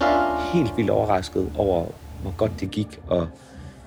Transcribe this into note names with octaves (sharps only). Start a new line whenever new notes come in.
C#4 D4 F4 A#4 E5 F5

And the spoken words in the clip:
helt vildt overrasket over, hvor godt det gik, og